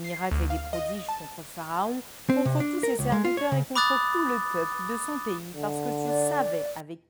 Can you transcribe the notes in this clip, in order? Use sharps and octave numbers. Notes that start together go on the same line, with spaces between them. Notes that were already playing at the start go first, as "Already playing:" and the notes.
C7
D2
F5
D#5
A5
C4
C3
D4
A#4
C#2
G#3
F4
C#5
C#3
B5 D6 D#6 F#6 A6
D3
D5